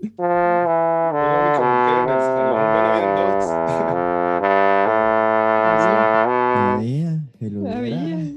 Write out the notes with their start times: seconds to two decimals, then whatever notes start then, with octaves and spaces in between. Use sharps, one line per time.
0.19 F3
0.66 E3
1.13 D3
1.59 B2
2.06 C3
2.53 A2
2.99 G2
3.46 E2
3.93 F2
4.40 G2
4.86 A2
6.26 B2